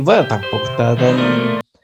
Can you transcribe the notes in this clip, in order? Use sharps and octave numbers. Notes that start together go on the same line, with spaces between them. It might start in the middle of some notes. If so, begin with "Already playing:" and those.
G4
C5
C3
E3 G3 D4 D#4 C5
A3 A#3 F4 A#4 D5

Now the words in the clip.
Bueno, tampoco está tan.